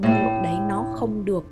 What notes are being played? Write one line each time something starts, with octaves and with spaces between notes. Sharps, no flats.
A2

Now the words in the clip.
năng lượng đấy nó không được